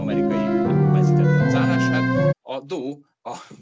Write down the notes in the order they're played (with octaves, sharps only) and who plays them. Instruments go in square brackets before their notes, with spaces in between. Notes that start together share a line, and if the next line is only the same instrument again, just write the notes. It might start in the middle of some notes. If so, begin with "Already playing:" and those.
Already playing: [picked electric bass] C3 D#3 G#3 C#4
[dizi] F4
E4
F4
[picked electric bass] D3 F#3 A#3 [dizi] G4
[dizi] F#4
F4
B4
[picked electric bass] B2 F#3 A3 C4 [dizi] C5
[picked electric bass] D3 F3 [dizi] C#5